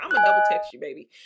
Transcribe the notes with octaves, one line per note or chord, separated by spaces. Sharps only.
F#6
G#5
D#5